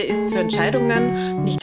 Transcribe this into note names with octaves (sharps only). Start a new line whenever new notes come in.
A3 G#4
A4
D2 G#4
G4
F#3 F#4
D3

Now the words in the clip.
ist für Entscheidungen. Nicht